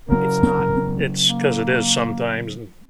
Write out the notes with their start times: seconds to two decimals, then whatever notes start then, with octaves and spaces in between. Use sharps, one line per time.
0.09 C#3 F#3 A#4
1.28 A#3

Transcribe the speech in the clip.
it's not It's because it is sometimes. And